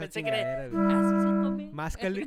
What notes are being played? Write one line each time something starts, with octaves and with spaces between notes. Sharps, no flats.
E5
G3 E4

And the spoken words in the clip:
pensé que güey. Así se come. Máscale,